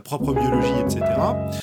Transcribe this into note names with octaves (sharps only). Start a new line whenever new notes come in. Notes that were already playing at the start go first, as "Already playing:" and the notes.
C#2 C#3 G#3 B3
G#4
C#2 C#3 G#3 B3 B4
B4
C#5
F#2 C#3 G#3
E5
F#2 C#3 G#3 D#5